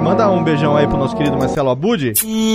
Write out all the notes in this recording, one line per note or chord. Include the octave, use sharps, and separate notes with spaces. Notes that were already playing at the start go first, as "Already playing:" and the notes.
Already playing: A2 F#3 A#3
A2 F#3
D#2 D#3 F#3 A3
C4